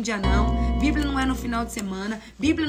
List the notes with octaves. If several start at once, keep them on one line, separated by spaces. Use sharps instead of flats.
B1 C3 A#3 B5 C#6